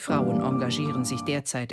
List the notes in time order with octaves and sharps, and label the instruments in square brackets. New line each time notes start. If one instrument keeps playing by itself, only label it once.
[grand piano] G2 E3 A#3 D4 D6
D6
D6